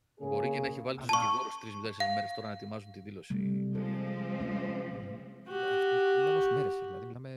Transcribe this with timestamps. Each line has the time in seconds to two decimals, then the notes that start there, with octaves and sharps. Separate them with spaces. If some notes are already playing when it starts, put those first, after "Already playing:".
0.19 C#3 A#3 G#4
1.09 A5 C#6
2.00 F5
3.30 C3 G3 A3
3.75 F3 G#3 C4 A4
4.40 A3 C#4
5.48 F#4 G4